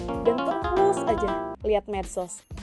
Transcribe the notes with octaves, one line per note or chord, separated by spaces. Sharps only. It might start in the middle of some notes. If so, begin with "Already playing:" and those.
Already playing: A#2 F3
A#3 C#4
C4 E4
C#4 F4
E4 G4
F4 G#4
A#2 F3 E4 G4
C#4
E4
F4
E4 G4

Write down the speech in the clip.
dan terus aja lihat medsos.